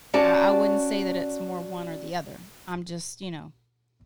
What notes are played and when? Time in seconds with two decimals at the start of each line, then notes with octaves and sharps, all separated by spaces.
0.14 C#4 F#4 D5 A5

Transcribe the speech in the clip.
I, I wouldn't say that it's more one or the other. I'm just, you know,